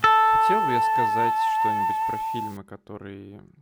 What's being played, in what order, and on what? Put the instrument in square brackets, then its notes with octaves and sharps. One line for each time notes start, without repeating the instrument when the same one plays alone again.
[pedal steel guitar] A4 [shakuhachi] A5